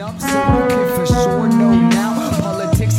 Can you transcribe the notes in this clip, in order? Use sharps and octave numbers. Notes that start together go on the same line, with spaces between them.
C#4
B3
B3
A#3